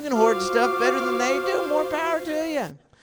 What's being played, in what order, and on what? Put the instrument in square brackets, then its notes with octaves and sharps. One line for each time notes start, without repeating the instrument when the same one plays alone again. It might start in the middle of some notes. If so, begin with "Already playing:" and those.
[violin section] F4 C5 F5 [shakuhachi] F#4 [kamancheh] D6 [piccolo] F6